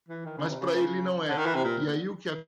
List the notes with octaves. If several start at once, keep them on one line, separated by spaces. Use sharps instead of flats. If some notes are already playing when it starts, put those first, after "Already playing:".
E3
D#3
C#3
C3
C#3
D3
D#3
E3
C3
A#2